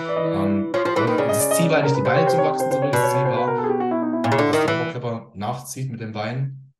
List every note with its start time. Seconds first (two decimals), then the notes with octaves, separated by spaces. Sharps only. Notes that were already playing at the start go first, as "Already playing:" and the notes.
Already playing: E3
0.09 D5
0.16 D#5
0.24 D5
0.74 F3 C#5
0.85 F3 C5
0.96 E3 B4
1.07 D#3 B4
1.18 C#3 D5
1.29 D#5
1.40 D5
1.51 D#5
1.61 D5
1.73 D5
1.83 A#4
1.94 B4
2.05 C3 C5
2.16 C#5
2.27 C5
2.38 C#5
2.60 C5
2.71 C5
2.82 C#5
2.93 B2 D5
3.03 C#5
3.14 C#5
3.25 C5
3.36 B4
3.47 A#4
3.58 A4
3.64 G#4
3.69 G4
3.80 F#4
3.91 E4
4.02 D#4
4.13 E4
4.24 A#2
4.32 C#3
4.39 D3
4.53 D#3
4.68 E3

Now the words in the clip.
Ja. Ähm, aber das Ziel war nicht, die Beine zum Wachsen zu bringen. Das Ziel war, dass der Oberkörper nachzieht mit den Beinen.